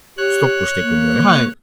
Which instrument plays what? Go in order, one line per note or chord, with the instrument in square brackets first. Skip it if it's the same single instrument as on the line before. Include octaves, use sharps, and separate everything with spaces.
[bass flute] G4 [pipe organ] C#5 F#6
[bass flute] A#3